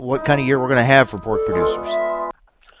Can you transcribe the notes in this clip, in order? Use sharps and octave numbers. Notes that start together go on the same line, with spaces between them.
D#4 E4
A4 D5
G#3 B3 F4
E5